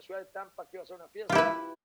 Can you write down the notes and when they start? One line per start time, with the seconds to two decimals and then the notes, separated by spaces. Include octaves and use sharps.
1.29 F4
1.32 G4
1.35 E4
1.38 B4